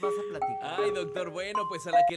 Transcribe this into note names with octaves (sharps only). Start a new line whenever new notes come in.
G#4
G5
G#4
D5
C6
F5